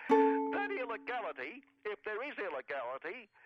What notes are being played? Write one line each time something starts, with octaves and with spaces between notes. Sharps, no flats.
C#4 A4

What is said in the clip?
That illegality, if there is illegality,